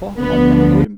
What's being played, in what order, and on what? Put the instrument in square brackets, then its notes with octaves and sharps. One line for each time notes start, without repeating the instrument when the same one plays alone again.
[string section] D2 D3 F3 B3